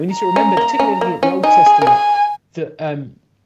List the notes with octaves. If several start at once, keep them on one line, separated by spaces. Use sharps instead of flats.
A#5
C#4
A#3
C#4
A#3
C#4
D#4 G#5
G#4
A#4
G#4 G#5